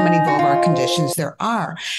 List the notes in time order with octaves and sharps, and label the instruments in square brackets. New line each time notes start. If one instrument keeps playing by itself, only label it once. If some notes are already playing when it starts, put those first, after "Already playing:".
Already playing: [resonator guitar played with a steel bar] D#4 [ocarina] G#5
[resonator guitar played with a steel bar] F#4
[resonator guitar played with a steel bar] F4 [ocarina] F5
[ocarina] D#5
C5
A#4
C5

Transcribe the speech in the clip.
many vulvar conditions there are.